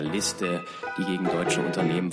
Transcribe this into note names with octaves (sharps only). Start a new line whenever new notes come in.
F1 E2
D#6 B6 E7
B4 G5
E4 F#4 G#4 C5 D#5 G5
D#3 F3 F#4 G#4 B4 D#5
D3 E3 F3 A#3 B3 F#4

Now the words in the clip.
Liste, die gegen deutsche Unternehmen